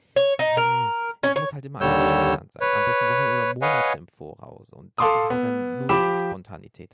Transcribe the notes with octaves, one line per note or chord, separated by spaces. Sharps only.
C#5
D#4
A#4
C#4
C#5
D#2 D3 G3 C#5 E6 G6
B4 C#5
B4 C#5 D#5 F5 F#5 G#5
A4 F5 A5 C6 D6 D#6
B3
F3 G4 B5 D6 E7